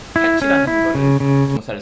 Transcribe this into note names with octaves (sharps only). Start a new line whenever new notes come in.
E4
C#4
E4
C#3
C#3